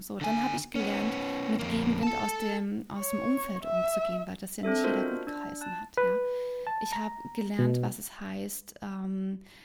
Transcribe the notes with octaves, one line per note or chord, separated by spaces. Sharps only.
D3 G#5
B3 C#4
F2 A#3
A4 A5
C#5
E5
C4 D4 A4 E5
D4 F4 F#4 A#4 C5 D#5
D4
A5 F#6
B4
A5
A#5
B2